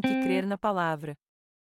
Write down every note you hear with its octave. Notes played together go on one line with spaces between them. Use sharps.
C4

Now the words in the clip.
que crer na palavra.